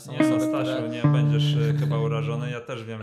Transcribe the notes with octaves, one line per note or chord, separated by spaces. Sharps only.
D#4
D3